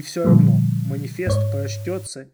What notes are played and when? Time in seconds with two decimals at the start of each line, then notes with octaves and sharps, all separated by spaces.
0.24 A#2 D3 F3 G3 A3
1.27 G#2 C#5